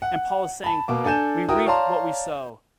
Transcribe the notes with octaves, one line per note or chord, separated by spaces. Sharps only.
F#5
A5 B5
B2 A#3 D6
D4 A4 G#5 G6 E7
E4 F#4 A#4 G5 D#6
C#5 D5 F5 A5 A#5 C6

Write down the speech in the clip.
And Paul is saying, we reap what we sow.